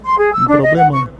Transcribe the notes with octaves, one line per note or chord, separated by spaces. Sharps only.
C6
G#4
E6
D4
D#5
F#5
C#6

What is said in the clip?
um problema.